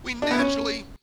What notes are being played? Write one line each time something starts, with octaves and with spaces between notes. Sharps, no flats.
D4
B3
C#4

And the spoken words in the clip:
We naturally